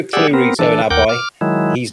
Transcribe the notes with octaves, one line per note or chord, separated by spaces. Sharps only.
G4 G#4 D5 F#5 E6
B3 C4 A#4
E3 D4 A4
D#2 A#4 F#5 G5 D6 G6
D6 F6
D#3 F#3 G#3 E4